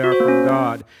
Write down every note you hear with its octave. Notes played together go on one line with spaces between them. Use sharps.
F#4
C5
A#3
C#4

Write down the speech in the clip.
are from God,